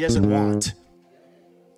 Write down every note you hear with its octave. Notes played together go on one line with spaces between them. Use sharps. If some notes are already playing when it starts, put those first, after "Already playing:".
A#2
G2
G#2